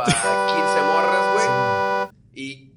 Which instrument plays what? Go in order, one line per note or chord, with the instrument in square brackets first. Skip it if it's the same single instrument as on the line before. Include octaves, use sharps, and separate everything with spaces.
[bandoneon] G3 B4